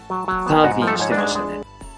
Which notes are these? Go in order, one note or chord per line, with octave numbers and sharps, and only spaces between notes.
F#3
F#3
B3
G#5
G#2 F#4 F#5
F3
A3 A4
G#2 C#5
D4 D5
G#3
G#3